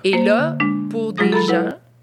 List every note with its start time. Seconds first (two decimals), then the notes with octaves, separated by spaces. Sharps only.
0.13 A#3 C5
0.39 D3
0.60 G#3 D4
1.17 F#3 G#3 F4 G#4 D#6 A#6
1.32 A4 A#5 B5 A6
1.48 E4 B4 F#5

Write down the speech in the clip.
Et là, pour des gens,